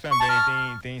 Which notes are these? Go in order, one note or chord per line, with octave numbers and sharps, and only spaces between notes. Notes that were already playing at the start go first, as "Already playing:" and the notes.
C#6
A5
F6